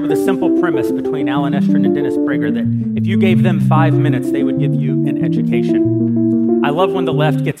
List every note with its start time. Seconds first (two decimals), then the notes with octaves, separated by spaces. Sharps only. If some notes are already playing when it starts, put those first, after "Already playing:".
Already playing: D4
0.10 G4
0.26 C4
0.42 E4
0.57 F4
0.74 A4
0.89 C4
1.05 G4
1.21 D4
1.37 E3
1.53 G3
1.69 D4
1.86 F4
2.02 A4
2.17 D4
2.33 E3
2.49 A#3
2.65 A#2
2.81 A3
2.97 A2
3.13 A3
3.29 C3
3.45 G3
3.61 C3
3.77 D4
3.93 F4
4.09 C4
4.25 E4
4.41 C4
4.57 D3
4.72 A#3
4.89 E4
5.05 D4
5.21 E3
5.37 A#3
5.53 F4
5.69 E4
5.85 A#2
6.00 A#3
6.16 E4
6.33 A#3
6.49 F4
6.64 C4
6.80 G4
6.96 C4
7.12 D3
7.29 C4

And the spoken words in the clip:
with a simple premise between Allen Estrin and Dennis Prager that if you gave them five minutes, they would give you an education. I love when the left gets